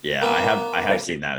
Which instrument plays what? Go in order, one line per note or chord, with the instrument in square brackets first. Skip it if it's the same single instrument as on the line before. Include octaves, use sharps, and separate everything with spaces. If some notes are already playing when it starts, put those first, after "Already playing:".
[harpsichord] A#3 B3 B4